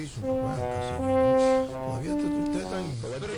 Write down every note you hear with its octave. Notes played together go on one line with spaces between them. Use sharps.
C4
B2
C4
C3
D4
F#2